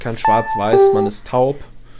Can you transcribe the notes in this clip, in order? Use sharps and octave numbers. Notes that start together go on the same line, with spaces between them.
A5
G4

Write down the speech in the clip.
kein Schwarz-Weiß, man ist taub,